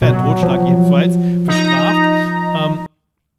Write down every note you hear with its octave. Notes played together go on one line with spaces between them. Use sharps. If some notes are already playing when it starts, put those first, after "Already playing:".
B2 F#3
F3
D#4 A#5